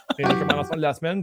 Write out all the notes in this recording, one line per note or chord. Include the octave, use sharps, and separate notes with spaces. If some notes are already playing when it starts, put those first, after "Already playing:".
F#2 E3 F#4 G4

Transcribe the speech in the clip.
les recommandations de la semaine.